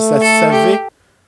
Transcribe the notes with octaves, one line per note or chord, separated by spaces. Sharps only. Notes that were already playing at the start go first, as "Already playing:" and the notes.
Already playing: A3
A4
G4